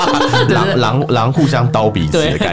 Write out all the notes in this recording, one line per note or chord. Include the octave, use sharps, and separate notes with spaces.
D4
B2
D#3
D#3
D2